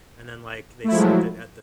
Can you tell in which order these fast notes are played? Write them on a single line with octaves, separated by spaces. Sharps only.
A3 E4 F3 G#3 F#3